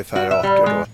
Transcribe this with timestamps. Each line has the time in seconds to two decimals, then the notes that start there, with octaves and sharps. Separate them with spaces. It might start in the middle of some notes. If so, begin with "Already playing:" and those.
0.16 F#4
0.31 E5
0.43 G3
0.66 G#3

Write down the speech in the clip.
är färre arter då.